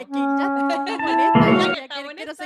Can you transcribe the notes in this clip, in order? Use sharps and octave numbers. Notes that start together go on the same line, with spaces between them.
C#4
E4 A5
E3 G#3 A#3
F#4 C#5 F5